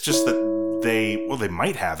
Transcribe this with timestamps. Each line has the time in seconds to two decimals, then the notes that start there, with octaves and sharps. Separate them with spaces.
0.10 E4 C#5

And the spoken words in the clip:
just that they well they might have